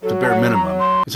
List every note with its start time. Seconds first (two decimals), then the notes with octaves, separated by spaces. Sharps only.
0.03 F#3 A4
0.24 A5
0.29 F#5
0.54 A#5
0.80 C6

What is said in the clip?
the bare minimum. It's